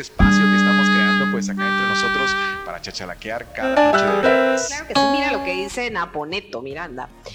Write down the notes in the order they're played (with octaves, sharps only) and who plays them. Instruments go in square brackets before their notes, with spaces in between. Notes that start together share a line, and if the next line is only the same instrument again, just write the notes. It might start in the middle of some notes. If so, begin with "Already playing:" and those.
[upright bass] G3 D4 [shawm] G#4
[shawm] G4
[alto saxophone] C4
[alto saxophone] D4 [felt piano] D5 G#5 A5
[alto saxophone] G3 [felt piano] E5 E6 F#6
[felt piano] G#4
[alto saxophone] C4 [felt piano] A#4 B4 E5
[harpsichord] C#4